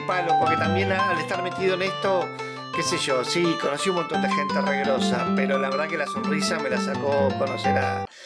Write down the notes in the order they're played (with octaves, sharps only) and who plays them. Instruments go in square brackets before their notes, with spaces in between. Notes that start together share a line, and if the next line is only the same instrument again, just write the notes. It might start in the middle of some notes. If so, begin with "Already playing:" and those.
Already playing: [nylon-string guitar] D3 [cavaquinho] C5
[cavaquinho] G5
G5
[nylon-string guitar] C3
[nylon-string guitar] B2 [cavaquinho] E5
[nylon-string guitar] A2
[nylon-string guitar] G2 [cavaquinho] G5
[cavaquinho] G5
[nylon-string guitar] A2
[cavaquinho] C6
[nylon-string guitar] B2
[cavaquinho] C5
[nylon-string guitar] C3 [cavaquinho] F5
[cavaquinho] F5
[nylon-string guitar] D3
[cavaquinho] D5
[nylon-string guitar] D3
[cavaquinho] D5
[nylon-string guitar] C3 [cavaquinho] G5
[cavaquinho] A4
A4
D5
[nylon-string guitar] D3 [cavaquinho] C5
[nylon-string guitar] C3
[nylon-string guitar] D3 [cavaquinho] A4
[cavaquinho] A4
A4
D5
A4
D5
A4
[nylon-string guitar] G3 [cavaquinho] G5
[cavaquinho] C6
[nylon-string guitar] G3 [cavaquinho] B4
[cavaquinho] G5
[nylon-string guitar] A3 [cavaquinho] F4
[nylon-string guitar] G3 [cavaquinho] F4
[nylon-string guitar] F3
[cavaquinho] E5
[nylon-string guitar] G3
[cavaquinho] F4
D6
D5
D6
D6
[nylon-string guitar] A3
[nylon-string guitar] G3 [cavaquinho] A4
[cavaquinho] E5
[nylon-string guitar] A3
[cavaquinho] A4
[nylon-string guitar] G3
[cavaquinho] A4
[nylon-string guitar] B2 [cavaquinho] A5
[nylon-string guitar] A2
[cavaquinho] C5
[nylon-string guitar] G2
[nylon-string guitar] A2 [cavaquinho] F4
[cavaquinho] C5
[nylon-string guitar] G2 [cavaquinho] G4
[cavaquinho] G4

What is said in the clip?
palo, porque también al estar metido en esto, qué sé yo, sí, conocí un montón de gente regrosa, pero la verdad que la sonrisa me la sacó conocer a,